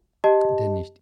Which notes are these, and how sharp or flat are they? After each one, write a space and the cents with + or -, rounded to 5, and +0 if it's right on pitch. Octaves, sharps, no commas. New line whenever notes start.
G4 +0 D#5 +0 A5 +0